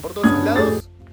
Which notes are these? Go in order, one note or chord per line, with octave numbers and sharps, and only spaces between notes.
G2 B3 C#4 D#6 G#6
F2 A2 G4 G#4 A6